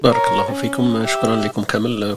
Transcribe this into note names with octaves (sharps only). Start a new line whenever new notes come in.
A#4 C#5
C#4
G4 E5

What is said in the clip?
بارك الله فيكم. شكرا لكم كامل.